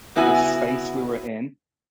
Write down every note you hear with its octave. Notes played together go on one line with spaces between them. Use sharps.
C#3 B3 E4 F#4 G#5